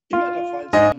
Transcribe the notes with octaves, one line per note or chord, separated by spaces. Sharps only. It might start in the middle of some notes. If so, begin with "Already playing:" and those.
F4
G#2 D#5